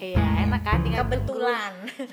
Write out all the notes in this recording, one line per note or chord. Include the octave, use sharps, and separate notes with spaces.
A1 E2 A2 G#3
C#2 C#3 E3 F3
G1